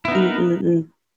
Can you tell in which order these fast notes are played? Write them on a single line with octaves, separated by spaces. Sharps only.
E4 B3 D#4 A#4 B4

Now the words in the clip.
うんうんうん